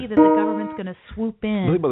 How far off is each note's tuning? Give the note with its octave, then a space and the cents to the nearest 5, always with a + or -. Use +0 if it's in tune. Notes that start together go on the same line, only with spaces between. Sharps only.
D#4 +0 A#4 +35